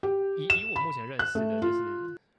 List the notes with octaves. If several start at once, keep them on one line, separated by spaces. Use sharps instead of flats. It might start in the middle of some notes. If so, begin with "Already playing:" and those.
G4
E7
B5
F#6
A3
F4